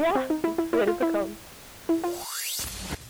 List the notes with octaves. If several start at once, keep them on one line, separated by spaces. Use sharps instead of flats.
C4
D#4
E4
E4
E4
F4
E4
E4
F4